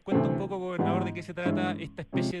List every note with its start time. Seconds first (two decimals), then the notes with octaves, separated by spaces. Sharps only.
0.12 D2 C3 E3 A3 C4
0.78 G#2 E3 G3 B3
1.45 G2 E3 G#3 C#4 E4
2.13 C3 F3 G#3 C#4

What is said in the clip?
cuenta un poco, gobernador, de qué se trata esta especie